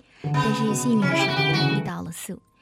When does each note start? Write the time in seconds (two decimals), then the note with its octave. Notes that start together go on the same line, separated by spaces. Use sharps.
0.24 D3
0.34 C#3 B3
0.68 B2
1.02 C#3 C#4
1.11 E4
1.19 G4
1.28 F#4
1.36 D3 G4
1.48 E3
1.53 F#4
1.59 C#3
1.70 A3